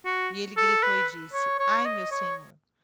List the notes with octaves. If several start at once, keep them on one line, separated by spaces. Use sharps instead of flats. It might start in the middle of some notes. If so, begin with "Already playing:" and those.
F#4
A4
B4
C#5
C#5
D#5
C#5